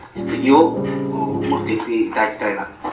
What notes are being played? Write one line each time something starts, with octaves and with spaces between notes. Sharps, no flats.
A#2 G3 C#4
C#3 G3 C4 D#4 G#4
G#2 F3 G#3